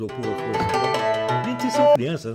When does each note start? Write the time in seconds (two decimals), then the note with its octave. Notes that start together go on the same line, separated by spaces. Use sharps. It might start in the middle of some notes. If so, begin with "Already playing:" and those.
0.09 C3
0.23 E3 G4
0.38 E3
0.54 A2 A4
0.69 A2 G4
0.84 A3
0.94 A2 E4
1.14 A3
1.29 B2
1.44 B2
1.59 A3
1.74 B2 D4